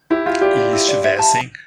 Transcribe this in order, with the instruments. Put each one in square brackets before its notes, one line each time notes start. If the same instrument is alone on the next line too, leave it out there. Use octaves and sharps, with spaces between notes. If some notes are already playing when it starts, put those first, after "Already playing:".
[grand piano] E4 [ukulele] G4
[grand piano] F4 [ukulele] G4
[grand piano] G4 [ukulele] D5
[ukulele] D5
E4
D5
E5
A5